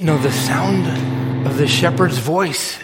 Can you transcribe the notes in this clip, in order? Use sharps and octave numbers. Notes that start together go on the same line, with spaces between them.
A2 C3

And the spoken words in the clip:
know the sound of the shepherd's voice,